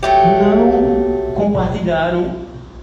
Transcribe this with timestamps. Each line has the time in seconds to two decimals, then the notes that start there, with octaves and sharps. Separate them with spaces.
0.03 F#3 A3 G4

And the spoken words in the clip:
não compartilharam